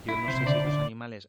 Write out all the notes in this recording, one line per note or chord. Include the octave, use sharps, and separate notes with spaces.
E4
C3 C5
C3
D3 D5
D3